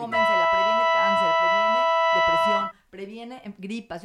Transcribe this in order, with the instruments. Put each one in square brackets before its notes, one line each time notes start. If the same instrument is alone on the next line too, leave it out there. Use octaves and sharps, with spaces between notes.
[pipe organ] E5 B5